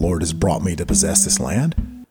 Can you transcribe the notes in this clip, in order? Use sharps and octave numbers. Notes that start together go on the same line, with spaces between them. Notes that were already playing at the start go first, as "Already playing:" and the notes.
E3
G3
B3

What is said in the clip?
Lord has brought me to possess this land.